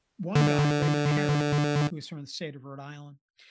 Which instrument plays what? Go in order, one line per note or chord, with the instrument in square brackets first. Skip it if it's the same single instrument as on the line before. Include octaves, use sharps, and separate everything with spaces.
[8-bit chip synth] D3